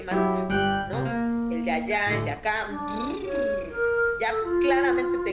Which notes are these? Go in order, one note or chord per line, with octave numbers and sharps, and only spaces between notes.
F#3 E4 G4
G1 G3 G5 F#6
C3
A#3
G#5 A5
A2 D3
D4
C#5
A#4
A4
F4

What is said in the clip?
manda, ¿no? El de allá, el de acá, ya claramente te